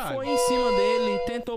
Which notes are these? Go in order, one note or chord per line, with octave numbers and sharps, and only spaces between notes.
B4 F5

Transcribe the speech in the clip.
foi em cima dele, tentou